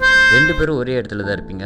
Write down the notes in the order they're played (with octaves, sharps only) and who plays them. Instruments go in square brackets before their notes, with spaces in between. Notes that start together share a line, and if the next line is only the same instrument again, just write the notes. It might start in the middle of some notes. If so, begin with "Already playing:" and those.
[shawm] C5